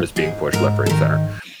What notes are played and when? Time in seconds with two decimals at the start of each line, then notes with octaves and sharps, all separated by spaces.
0.16 G#2 G#4
0.53 G#2 A#4
0.86 A4
0.89 D#3 A#4